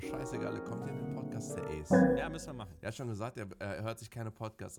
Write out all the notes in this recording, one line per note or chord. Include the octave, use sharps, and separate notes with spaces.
C#4 D#4 F#4 G4 A#4
F3 C4 G#4 A#4 D#5
F#3 G3 A3 A#3
A#2 C#3 F#5
D3 A3 C4
A4 A#4 D5
G#1 F#3 A#3 C4 B4 G#6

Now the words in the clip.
scheißegal, der kommt hier in den Podcast, ist der Ace. Ja, müssen wir machen. Er hat schon gesagt, er, er hört sich keine Podcasts